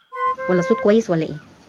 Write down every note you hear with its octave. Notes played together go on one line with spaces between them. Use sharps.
B4 C6
C5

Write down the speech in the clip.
ولا صوت كويس ولا إيه؟